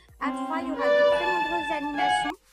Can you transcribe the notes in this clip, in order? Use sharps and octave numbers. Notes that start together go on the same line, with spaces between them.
C4 C#4
B4 D5
A5
F#5 G#5